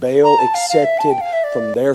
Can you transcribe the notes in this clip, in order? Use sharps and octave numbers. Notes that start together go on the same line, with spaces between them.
A#5
A5
F5
F5
E5
A5
G5
F5
E5
D5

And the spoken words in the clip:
Baal accepted from their